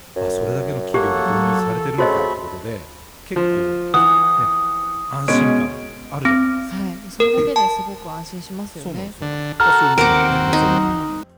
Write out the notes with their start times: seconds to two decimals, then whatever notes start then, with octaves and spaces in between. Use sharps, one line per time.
0.16 F#2
0.94 A#3 G4 A4 C#5 F#5
1.98 C#3 A3 C4 F#4 C5 D#5 B5
3.36 F3
3.94 E3 F#5 D#6
5.28 B2 G#3 C#4 D7
6.25 C4
7.20 A#4
7.56 A5
9.22 D3
9.60 F#4 A4 A#5 F6
9.98 D#2 C4 F#4 A#4 F#5 D6
10.53 D#4